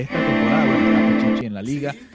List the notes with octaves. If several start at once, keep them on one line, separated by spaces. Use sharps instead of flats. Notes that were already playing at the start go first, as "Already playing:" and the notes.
E3 A3 C4 D4